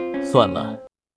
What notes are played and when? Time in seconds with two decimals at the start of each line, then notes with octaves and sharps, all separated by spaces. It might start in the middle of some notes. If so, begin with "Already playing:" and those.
Already playing: C4 F4
0.14 C#4
0.36 C#4
0.56 A2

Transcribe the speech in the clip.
算了，